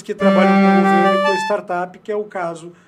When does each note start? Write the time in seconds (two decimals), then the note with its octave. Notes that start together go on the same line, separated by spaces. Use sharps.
0.20 G3 D5
0.42 G4
0.62 G4
0.83 G4
1.04 D5
1.25 A5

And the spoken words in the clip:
que trabalham com o governo e com startup, que é o caso